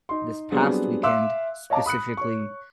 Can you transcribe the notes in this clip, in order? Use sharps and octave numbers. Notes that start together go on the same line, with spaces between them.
D#4 C6
F#3 G3 B3 C4 D4 G#4
E5 F5 C6 D6 E6 F#6
C#5 D#5 F5 A5 A#5 D6
B5 D#6 F#6 C#7
C#5 C#6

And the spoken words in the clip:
this past weekend specifically.